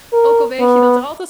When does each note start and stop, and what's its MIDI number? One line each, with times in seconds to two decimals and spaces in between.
0.13 0.45 70
0.59 0.97 59